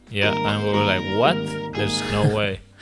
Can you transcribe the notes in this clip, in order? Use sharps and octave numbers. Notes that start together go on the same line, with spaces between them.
G#1 G#2 G3 A#3 A#4
C5
G#1 G#2 G3 A#3 A#4
G#1 G#2 G3 A#3
G#1 G#2 G3 A#3 G#4